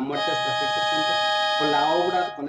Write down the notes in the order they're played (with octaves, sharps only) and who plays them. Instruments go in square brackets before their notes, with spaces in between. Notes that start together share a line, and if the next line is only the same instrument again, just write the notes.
[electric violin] D#5 G#5